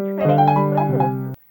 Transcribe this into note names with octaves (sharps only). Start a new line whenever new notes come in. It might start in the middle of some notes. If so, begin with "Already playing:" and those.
Already playing: G3
D#5
D3 F5
G5
G#5
G3 B5
G#5
C3
G#5